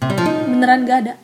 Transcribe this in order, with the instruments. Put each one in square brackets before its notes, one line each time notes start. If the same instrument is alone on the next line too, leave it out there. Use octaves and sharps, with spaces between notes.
[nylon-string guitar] C3
G3
F3
D#4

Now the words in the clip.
Beneran gak ada.